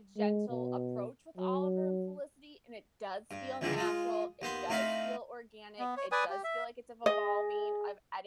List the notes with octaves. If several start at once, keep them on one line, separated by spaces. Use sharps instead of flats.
G#3
B2
F#3
G2
C#2 G#2 D3 E3 G3 G#3
G#3 F4
D#2 B3 C5
A2 C4 D#4 F5 B5
B3
C#5
B4 D5 G#5 D#6
G4
E5
G#4 D#5